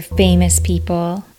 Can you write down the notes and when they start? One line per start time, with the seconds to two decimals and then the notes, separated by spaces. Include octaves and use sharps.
0.11 A#1 E2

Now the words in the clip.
famous people,